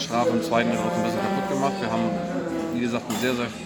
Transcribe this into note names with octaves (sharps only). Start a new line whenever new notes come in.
E3
F3
G3
G3
F3
E3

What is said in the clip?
Strafen im zweiten Drittel auch ein bisschen kaputt gemacht. Wir haben, wie gesagt, ein sehr, sehr